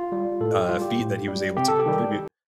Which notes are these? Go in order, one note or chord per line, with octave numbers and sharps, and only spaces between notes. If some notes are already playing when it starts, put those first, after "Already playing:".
Already playing: F4
G3
A2 A4
G4
G3 F4
G4
A2
G3
C3 G4
A4
G4
D#3 G3